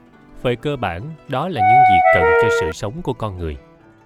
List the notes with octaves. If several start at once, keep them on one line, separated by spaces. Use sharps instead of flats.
F#5
E5
A#4